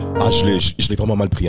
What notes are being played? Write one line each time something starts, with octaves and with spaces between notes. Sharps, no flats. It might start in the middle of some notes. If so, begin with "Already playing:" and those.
Already playing: F#1 F#2 C#4
F#1 A#3 A#4